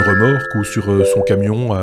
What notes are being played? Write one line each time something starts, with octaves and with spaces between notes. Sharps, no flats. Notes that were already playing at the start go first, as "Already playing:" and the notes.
Already playing: F4 A4 C5 E6 F6 A6
G#6
G4 B4 D5